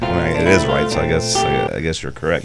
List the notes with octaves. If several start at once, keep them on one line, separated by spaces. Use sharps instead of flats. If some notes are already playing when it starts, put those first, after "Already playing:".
A#2 A3 C4 F4
D4
A#2 A3 C4 E4
F4
A#2 A3 C4 D4
A#2 A3 C4 G4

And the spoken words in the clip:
I mean, it is right, so I guess I, I guess you're correct.